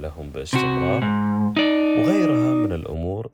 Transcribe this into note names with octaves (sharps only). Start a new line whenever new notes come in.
C3 F#4
G#2
D#4 D5